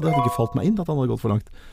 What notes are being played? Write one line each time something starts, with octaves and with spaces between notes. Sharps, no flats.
B4
F5
B5
C#6